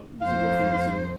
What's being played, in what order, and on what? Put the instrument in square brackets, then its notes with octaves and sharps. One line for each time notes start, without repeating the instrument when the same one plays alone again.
[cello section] F2 C5 [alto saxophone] F5